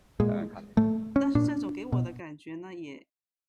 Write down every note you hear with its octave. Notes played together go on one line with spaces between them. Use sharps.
A#2 G#3
A2 A3
C#4
A#2 D4
B2